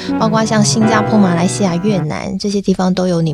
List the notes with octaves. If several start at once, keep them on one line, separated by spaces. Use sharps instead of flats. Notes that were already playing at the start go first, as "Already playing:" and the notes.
Already playing: G2 F#3 B3
C#4
E3
D3
D3
C#3
B2
B2 D3 A#3 E4 G4 B4
A#2
B2
D3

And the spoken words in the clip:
包括像新加坡、马来西亚、越南这些地方都有你。